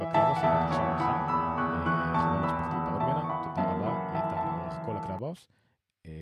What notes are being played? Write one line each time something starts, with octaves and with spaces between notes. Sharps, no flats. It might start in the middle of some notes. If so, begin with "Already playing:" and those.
Already playing: E3 E5
E3 E5 A5
F#5
E2 E5 A5
E3 C#5 F#5
E3 F#5 B5
E2 B5 E6
E2 C#6 F#6
E3 C#6 F#6
E2 A5 C#6
E3 B5 E6
E2 F#5 B5
E3 E5 A5
C#6
E3 F#5 B5
F#2 E5 A5
E3 F#5 B5
E3 E5 A5
E5 A5
E3